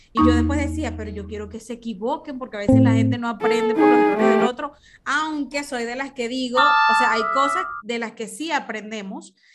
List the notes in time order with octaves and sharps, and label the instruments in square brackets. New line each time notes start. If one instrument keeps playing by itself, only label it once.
[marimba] E2 A#3 D#4 C#6
[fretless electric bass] A2 C4
[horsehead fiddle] A4
D#4 G#4
A3 G4
[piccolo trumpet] A5 [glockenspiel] D6 D#6 F6
[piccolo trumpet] E5